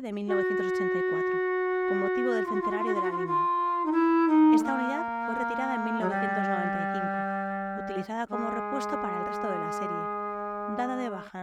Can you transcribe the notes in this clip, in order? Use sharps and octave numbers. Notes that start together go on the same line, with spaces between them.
F#4
F4
F#4
F4
F#4
F4
F#4
F4
F#4
F4
F#4
F4
D#4
E4
D#4
A3
A#3
F#3
G3
G#3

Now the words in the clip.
de 1984, con motivo del centenario de la línea. Esta unidad fue retirada en 1995, utilizada como repuesto para el resto de la serie, dada de baja